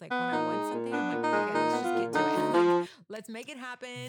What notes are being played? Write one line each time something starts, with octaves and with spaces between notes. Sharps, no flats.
B3
A#2 D#4
G#3
A#2
B3 D4
A#2
D#4
G#3
A#2 D#4
B3
F4
A#2
D3 D#4
D2
F3